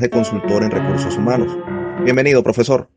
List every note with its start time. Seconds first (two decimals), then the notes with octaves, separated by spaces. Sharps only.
0.12 A3
0.44 F#3
0.74 C#3
1.05 F3
1.36 F3
1.67 C2
1.97 F3